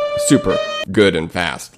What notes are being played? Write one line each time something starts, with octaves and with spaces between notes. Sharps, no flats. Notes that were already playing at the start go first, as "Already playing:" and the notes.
Already playing: D5
D#5